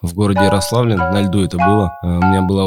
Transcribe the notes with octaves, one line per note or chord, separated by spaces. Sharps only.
D5 G#5 B5 F#6
C#5 F#5 B5 F6
F5 G#5 C#6 F#6
F#5 A5 F6